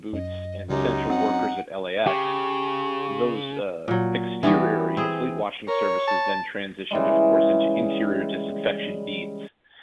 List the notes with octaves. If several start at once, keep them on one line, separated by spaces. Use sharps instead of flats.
F#2 D#5
C#2 F#2 D#4 G4
C4 F#5
C#3 G4 C#6
A#2 F#3
E3 G3 B3 F#4
C4 G#4
A#4 C#5
A5
C#3 E3 G3 G#3